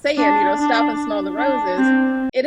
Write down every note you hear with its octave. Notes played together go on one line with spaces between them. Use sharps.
D4
D4
D4
C4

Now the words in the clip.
saying, you know, stop and smell the roses. It